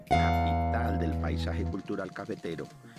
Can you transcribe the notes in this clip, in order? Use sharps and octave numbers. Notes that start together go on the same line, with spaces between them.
E2 F5 F#5